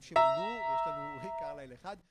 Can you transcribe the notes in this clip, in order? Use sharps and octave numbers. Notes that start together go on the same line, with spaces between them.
E5 A#5